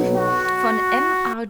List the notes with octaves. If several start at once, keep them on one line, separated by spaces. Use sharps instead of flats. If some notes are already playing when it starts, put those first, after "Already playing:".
Already playing: B1 B2 F#3 B3
F#4